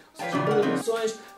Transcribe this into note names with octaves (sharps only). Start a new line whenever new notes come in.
B4 C#5 F5 G5 A5
A#2 C#3 E3 F3 D4
A#4 F#5
F3 B3 C4 D4 D#4 C#5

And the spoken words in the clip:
Seja, amor e relações,